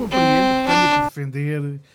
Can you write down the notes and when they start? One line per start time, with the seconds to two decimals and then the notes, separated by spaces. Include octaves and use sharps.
0.11 C4
0.67 D4